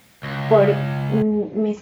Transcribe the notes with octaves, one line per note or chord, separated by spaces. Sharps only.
C#2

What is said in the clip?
por mis